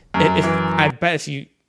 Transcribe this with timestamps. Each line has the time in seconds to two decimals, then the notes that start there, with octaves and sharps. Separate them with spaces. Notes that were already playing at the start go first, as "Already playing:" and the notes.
0.14 F#2
0.43 E3